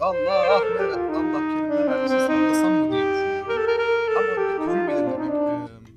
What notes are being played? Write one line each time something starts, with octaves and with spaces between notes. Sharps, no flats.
C5
D5
C5
A#4
A4
G4
F4
D#4
D4
C4
C4
D#4
G4
A#4
A4
A#4
A#4
A4
G4
D#4
F4
D4
C4
D#4
D4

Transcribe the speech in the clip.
Allah ah ne Allah kerim ne verdiyse sallasam mı diye düşünüyorum. Ama bir konu belirlemek,